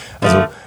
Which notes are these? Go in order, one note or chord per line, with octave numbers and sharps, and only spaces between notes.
D3 F3 A3